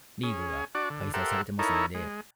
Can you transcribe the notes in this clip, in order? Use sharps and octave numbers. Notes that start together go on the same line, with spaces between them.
C#4 G#4
D4 F#4 D5
D3
G4 A4 A#4 C5 E5 F#5
D#4 E4 A4 A#4 C#5
G#3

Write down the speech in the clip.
リーグが開催されてますんで、